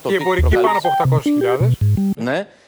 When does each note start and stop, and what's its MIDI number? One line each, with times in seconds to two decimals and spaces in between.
0.21 0.36 82
0.39 0.53 39
0.53 0.67 66
0.67 0.79 82
0.85 1.03 79
1.05 1.18 48
1.26 1.40 62
1.41 1.55 67
1.60 1.74 47
1.81 1.95 44
1.97 2.12 55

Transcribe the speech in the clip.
Και η εμπορική πάνω από 800.000. Ναι.